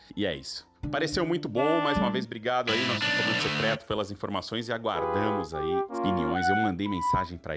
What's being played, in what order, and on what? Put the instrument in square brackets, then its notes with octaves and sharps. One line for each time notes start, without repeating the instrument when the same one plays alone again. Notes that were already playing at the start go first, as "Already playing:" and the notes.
[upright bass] D3
[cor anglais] D4
[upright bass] G3 A3
[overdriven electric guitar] G#2 E4
B1 D4
D2 A3
[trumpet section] F4 G4 G#4 B4
G4
A#3 C#4 F4
F#5
B5